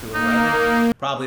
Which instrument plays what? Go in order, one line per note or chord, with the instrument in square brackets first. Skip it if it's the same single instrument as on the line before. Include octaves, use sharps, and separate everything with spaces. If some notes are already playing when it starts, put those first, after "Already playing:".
[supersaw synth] A#3 [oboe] D#4